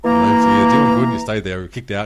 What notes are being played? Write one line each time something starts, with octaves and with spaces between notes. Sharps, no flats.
E3 A#3 A#5